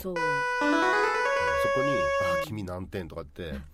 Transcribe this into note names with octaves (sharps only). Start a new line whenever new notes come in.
B4
D4
E4
F#4
G#4
A4
B4
C#5
B4
C#5